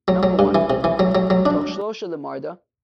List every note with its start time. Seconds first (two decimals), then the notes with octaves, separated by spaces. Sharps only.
0.08 F#3
0.23 F#3
0.39 G2
0.55 E3
0.70 C3
0.84 E3
0.99 F#3
1.15 F#3
1.30 F#3
1.45 D4